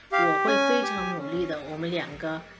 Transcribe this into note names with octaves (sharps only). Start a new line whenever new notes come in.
G4 F5
C#4 G#5
G4
C#4